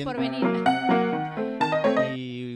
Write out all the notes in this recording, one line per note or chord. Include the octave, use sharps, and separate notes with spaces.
C3
F#3 A#3
C3 F#5
F#3 A#3
D#3
A3 C4
D#3 A5
D#5
A3 C4 C#5
D#5